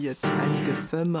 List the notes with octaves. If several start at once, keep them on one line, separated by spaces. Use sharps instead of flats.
A#2 D3 D#3 F#3 G3 G4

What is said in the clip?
jetzt einige Firmen